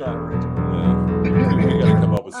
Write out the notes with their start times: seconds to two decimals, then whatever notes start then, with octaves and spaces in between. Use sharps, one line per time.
0.05 E1
0.31 E2 B2 F#3
0.56 E1
0.82 E2 B2 F#3
1.07 B1
1.33 A2 E3 B3
1.59 B1
1.84 A2 E3 B3